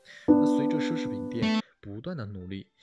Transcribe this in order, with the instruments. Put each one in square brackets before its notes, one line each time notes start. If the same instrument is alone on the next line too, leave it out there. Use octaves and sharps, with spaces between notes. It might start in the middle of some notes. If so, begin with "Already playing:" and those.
[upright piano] B3 D4
[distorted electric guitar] A3